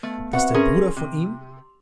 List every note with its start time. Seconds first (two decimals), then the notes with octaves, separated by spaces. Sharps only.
0.03 A3 B3
0.33 C4 F#4 B4 E5 F#5
0.54 C#4 G#4 A#4 C6
0.97 C3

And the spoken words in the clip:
dass der Bruder von ihm